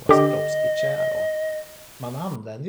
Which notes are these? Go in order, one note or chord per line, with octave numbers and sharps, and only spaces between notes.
D3 G4 D#5